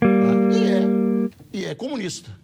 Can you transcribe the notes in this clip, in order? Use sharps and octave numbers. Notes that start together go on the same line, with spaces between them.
G3 A#3